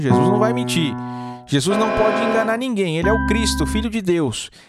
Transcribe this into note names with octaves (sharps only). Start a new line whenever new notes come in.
B2
B2 D3 G#3 A3 C4
C#2 C4 B5 G6